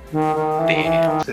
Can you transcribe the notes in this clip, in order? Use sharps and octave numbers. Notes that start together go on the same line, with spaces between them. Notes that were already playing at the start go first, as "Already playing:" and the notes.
D#3
D#3
E3
D#3
E3
D#3